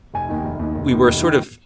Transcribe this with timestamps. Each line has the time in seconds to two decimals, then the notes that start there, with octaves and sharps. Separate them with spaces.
0.14 F1 G#5
0.29 D#2 D#3
0.44 F1
0.59 D#2 D#3
0.75 F1
0.91 D#2 D#3
1.06 F1
1.20 D#3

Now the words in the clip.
we were sort of